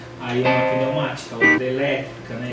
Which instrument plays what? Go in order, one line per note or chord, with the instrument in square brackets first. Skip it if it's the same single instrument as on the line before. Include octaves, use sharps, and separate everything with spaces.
[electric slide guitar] C5 D#5 A5
[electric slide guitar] D#4 G4 [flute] B6